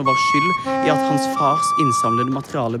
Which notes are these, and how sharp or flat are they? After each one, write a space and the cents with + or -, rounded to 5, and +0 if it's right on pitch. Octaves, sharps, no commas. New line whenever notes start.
C#6 -10
C4 +30
D6 -15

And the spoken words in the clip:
og var skyld i at hans fars innsamlede materiale